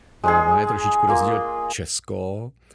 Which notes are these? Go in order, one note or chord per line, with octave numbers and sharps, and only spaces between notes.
G#3 D#4 G#4
A#3 F4